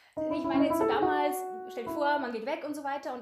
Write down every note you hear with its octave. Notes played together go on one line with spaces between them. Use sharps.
D#4
E4
E4
C#4
D#4
E4
A4
G#4
F#4
E4